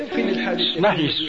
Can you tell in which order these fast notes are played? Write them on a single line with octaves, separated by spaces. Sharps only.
F#4 D4 A#3 C#4 E4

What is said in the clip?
يمكن الحادث اسمح لي.